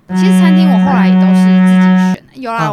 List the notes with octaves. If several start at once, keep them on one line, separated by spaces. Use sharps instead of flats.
F#3
F#3